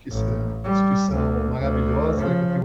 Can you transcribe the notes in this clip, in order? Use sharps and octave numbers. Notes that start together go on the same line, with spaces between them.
A1
G3
D2
D2
C#3 F3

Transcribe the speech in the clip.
que é essa instituição maravilhosa, que eu tenho